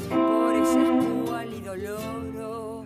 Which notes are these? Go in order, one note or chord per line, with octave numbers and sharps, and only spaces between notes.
C4 E4